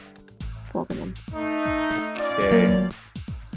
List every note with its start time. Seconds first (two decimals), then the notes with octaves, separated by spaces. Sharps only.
1.33 A3 D#4
2.15 C#4 F4 D5
2.51 F#3 A#3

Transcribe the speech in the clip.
vorgenommen. Okay.